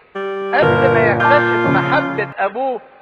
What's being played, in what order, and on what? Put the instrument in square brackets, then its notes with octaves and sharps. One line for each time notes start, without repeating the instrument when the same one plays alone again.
[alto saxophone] G3
[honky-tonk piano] G1 [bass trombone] A#2 [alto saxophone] A#4
[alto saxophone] F4 [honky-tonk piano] A5 D6 G6
[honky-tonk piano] C#3 F3 C#4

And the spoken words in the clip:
قبل ما يكتشف محبة أبوه